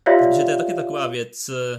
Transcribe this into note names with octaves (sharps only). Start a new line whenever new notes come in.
F4 G4 C#5 D5 E5 F5